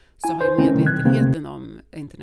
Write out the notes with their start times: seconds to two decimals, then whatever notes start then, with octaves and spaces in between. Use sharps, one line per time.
0.24 E4 G#5
0.41 B4 C5
0.58 D#3 A3 C4 C#4 E4
0.73 B2 D3 D#3 F#3
0.86 F#6 G#6
1.05 C3 D#3 A3 A#3 C4